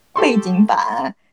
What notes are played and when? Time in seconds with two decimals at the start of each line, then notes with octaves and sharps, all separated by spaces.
0.16 G4 A4 C6 C#6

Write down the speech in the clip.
背景板